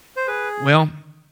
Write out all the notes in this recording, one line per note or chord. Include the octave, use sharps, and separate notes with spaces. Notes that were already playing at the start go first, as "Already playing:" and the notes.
C5
G#4 B4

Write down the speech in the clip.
Well,